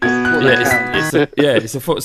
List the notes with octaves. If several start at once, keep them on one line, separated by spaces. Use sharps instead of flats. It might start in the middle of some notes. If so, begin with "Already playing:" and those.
B2 B3 G#6
F#6
B2 B3 G#6
B6
D#3 G#6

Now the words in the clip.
It's the thought yeah, that it's, counts. it's the, yeah, it's the thought.